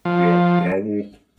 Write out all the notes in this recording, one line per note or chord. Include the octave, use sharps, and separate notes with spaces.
F3